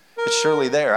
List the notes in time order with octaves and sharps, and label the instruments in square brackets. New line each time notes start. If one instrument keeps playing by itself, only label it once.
[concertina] A#4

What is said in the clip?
It's surely there.